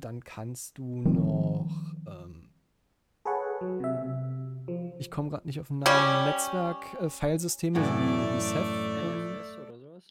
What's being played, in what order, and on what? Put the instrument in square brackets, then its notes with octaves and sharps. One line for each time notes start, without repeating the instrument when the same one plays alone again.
[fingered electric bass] D#3 F3 G3 C4
[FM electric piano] G#4 A4 B4 C#5 F#5
F#3
C3 E5
C3
F3
[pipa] G3 C#4
[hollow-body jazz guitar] F#2 A2 E3 [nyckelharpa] A3 D5